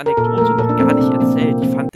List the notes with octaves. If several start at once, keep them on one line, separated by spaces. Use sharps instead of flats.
A#4
A#2 A4
F3 A3 A#4
A#2 A4
D4
F3 A3 C4
D4
C3 C4
F3 A#3 C4
C3 A#3
F3 A#3 C4